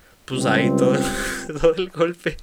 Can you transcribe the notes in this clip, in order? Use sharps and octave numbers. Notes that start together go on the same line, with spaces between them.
C#2 C3 G3 C4